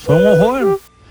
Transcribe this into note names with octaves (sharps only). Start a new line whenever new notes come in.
B4
G4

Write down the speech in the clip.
Foi um horror.